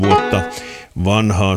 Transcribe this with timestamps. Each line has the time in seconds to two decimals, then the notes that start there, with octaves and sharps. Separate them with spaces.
0.03 F#3
0.11 G#4
0.18 B3